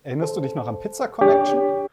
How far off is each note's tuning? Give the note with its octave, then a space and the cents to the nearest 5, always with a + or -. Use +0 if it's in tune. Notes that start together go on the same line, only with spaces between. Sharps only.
A4 -15 C5 +0
D4 +0 G4 +20 C#5 +30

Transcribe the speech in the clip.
Erinnerst du dich noch an Pizza Connection?